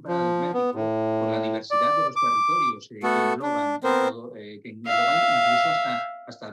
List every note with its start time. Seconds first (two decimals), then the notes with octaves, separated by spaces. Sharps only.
0.08 F3
0.53 B3
0.75 A2
1.71 D5
2.16 D6
3.03 A3 B3 F#4 A4
3.42 D4
3.84 B3 C4 A#4 C5
4.86 E5 F5